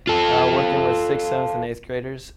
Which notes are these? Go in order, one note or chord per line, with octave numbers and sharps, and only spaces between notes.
F4 A4